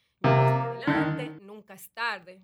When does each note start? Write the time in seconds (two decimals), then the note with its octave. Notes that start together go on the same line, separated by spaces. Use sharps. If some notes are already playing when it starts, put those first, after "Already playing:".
0.24 C3 A#3
0.87 D3
0.95 D#3